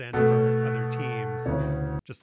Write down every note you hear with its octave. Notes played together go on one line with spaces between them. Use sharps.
B2 A3 A4
D2 C#3 E3 C#5